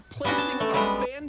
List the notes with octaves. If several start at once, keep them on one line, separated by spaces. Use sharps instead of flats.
G3 B3 C#4 D4 F#4
A5
A3
G3 G#3 B3